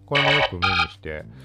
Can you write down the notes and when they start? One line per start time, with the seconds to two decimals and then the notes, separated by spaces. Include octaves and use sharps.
0.15 C#5 D#5 F#5 G5 A5 B5
0.62 G5 G#5 D#6 F6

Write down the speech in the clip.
これもよく目にして